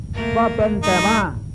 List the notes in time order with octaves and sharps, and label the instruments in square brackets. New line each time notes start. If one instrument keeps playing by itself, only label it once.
[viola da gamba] A3 A#3 A#4
[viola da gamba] G3 A3 [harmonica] D#4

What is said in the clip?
ก็เป็นแต่ว่า